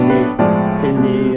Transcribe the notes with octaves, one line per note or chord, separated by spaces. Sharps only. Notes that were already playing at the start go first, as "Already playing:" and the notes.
Already playing: A2 F#3 B3 D4
B4
B1 A2 F3 G#3 D5
C2 B2 G#3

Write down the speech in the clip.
les, c'est les